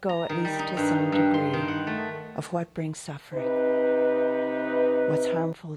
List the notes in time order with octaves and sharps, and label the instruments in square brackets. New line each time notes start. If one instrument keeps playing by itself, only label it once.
[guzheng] A#5
D#3
G3
D#4
G2
G2
C6
D#3
F#5
A3
[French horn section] C3 D#4 B4